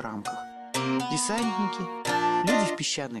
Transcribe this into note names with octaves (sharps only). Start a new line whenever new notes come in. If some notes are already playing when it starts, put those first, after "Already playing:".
F#5
C3 A#3 C4
B3
A#3 F#4
A#2 F3 D4
D4 F4 D#5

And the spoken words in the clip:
рамках. Десантники, люди в песчаной